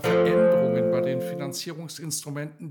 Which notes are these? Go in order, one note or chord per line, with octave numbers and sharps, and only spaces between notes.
F3 A3